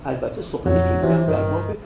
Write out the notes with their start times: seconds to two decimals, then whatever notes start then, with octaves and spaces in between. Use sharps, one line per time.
0.66 F2 F#3
1.02 C3 E3
1.28 G2 D#3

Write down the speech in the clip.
البته سخنی که میگم در باب